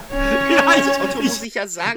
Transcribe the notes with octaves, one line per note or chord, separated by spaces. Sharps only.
C#4 C#5